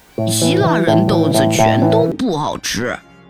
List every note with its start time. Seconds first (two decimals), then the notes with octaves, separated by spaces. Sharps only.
0.18 A2
0.42 E3
0.64 E3
0.87 A2
1.11 E3
1.34 A2
1.59 A2
1.82 E3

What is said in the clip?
希腊人豆子全都不好吃。